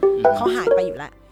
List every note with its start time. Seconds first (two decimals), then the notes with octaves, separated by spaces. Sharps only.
0.03 G4
0.25 B4 E5 G5
0.46 F#4
0.67 A#4 C#5